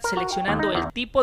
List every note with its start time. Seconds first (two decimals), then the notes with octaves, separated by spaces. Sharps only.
0.04 A#4
0.17 F#4
0.33 G5
0.48 D#2
0.59 D#4
0.75 E2